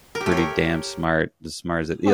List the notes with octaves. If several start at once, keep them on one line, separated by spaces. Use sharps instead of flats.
A#4
G4
A3
C#5
A#4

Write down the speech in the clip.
pretty damn smart, as smart as it Aww.